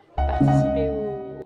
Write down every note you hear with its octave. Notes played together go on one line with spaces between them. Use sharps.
C#2 D#5 F#5
D#5 F#5
C#3 G#3 C#4
D#5 F#5